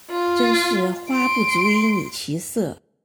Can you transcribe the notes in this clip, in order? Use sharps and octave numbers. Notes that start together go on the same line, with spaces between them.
F4
C6 D7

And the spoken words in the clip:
真是花不足以拟其色，